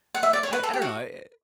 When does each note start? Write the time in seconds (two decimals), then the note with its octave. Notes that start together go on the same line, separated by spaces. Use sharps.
0.14 F#5
0.23 E5
0.33 D5
0.43 C#5
0.53 B4
0.63 A4
0.73 G4
0.82 F#4